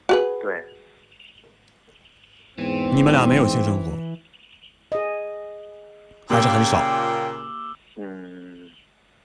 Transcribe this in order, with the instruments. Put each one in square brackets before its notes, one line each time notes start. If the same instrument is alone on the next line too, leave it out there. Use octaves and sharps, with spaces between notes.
[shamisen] F#4 G#4 B4
[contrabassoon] E2 [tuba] G#2 [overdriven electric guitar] E3 [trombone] C4
[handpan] G#4 D#5
[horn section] A#2 C#3 [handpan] A#3 G4 [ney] G5 [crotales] D6 E6 G7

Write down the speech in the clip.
对，你们俩没有性生活，还是很少。嗯，